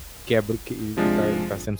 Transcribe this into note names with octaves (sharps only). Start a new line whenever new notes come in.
C3 F3 G#3 D4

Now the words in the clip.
Quebra que, e, tá, e tá sendo